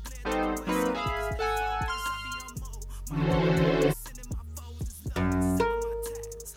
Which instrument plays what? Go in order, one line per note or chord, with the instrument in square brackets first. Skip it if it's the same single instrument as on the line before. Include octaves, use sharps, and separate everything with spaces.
[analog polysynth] G3 B3 C4 D#4 A4 C5
F#3 A#3 C4 D#4 B4
G#4 E5 F5 B5
A4 F#5 G#5 E6
C6 F6
[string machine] D3 E3 C#4 F#4 A4 C5
[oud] F#2
A#4